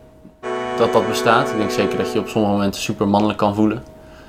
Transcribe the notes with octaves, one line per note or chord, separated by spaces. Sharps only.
B2 A3 F#4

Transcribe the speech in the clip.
dat dat bestaat. Ik denk zeker dat je op sommige momenten super mannelijk kan voelen.